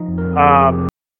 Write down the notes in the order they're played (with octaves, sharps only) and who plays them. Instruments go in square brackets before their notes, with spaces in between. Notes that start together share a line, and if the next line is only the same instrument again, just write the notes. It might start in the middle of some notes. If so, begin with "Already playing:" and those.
Already playing: [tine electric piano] F3 D#4
F2
A#4
F2
F3 G#4
C3
G4